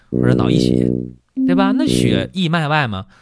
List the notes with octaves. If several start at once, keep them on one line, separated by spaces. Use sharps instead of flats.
B1
C4
B1